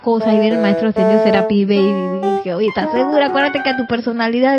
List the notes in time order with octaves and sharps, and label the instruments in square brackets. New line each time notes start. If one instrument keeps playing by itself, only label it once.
[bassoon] A3
E3
A3
C#4
G4
[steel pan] C6
D#4
F#4
G#4
F#4
F#5
G5
G5